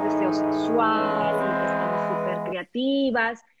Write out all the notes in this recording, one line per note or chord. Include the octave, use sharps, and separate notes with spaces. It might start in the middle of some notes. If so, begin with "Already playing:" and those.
Already playing: A2 E3 G#3 D#4
E3 G#3 B3 C#4
C4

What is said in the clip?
deseo sexual y que estamos súper creativas.